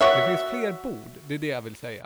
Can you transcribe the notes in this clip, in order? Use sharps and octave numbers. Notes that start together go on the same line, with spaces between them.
F#4 C#5 E5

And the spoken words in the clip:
Det finns fler bord, det är det jag vill säga.